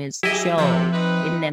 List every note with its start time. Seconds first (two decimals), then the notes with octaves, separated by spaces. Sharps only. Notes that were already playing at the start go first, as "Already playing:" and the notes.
0.23 F#3 E4 G4 G#4 D#5 E5
0.58 C3 F3 E5
0.93 C4 D#4 B4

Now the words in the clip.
is shown in their